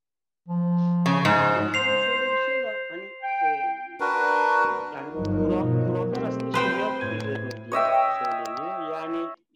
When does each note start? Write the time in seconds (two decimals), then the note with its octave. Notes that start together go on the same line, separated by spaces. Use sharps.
0.48 F3
1.06 C#3
1.25 G#2
1.74 C5 C7 F7
3.22 G5
4.00 D4 F#4 A#4 B4
5.12 G1 F3 F#3 D#4 A#4
5.60 B2 F#3
6.12 A3 C4 G4
6.54 B4 C5 G5
7.00 A2 G#6 D#7
7.72 C#5 D#5 E5 G5